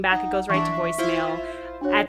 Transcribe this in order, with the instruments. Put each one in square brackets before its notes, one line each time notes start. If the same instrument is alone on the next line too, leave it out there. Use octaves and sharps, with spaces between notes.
[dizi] D#4 [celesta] F#5
[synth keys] E3 D4 [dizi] E5 [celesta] C#6
[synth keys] E4 F4 C5
[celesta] D4 C#5 [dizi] F#4